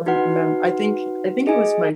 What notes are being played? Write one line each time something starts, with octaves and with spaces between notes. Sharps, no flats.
D#4 F#4 B4 F#5
G#4 D#5 G#5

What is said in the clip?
remember. I think I think it was my